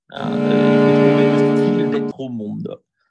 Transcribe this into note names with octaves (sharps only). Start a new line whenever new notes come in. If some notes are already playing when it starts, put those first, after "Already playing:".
D3 G#3 A#3